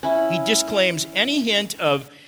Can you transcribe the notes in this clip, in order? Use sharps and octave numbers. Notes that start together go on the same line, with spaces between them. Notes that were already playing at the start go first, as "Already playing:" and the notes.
C#4 E4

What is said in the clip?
He disclaims any hint of